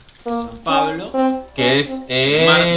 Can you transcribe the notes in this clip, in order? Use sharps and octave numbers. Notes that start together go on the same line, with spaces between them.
A#3
C#4
C4
C#4
C4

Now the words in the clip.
San Pablo. Que es eh,